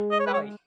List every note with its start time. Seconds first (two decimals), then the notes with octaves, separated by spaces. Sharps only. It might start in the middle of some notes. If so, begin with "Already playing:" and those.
Already playing: G#3
0.11 D#5
0.19 C#5
0.27 B4
0.34 C#5